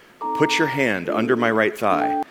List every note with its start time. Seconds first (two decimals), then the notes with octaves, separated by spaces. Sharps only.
0.21 C4 D#4 A4 A#5 D6
1.05 A3 D4 F4 A4
1.90 D4 A4
2.01 G5